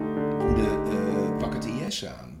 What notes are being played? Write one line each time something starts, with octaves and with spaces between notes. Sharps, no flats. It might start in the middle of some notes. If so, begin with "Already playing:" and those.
Already playing: D3 A3 D#4 G4
D3
G4
D#4
A3
D3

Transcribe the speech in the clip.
Woede eh wakkert de IS aan.